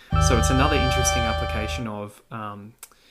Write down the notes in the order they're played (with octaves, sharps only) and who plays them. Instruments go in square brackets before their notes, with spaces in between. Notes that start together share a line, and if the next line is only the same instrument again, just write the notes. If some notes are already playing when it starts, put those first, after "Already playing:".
[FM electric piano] G#1 E6 [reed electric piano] D#2 [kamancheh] D5 G5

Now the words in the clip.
So it's another interesting application of um,